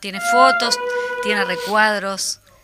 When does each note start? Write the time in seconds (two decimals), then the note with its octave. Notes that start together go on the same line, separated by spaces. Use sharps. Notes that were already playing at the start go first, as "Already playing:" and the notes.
0.16 F5
0.66 B4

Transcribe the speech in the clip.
Tiene fotos, tiene recuadros.